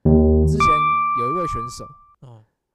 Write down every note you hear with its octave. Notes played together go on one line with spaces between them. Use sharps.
D#2
D6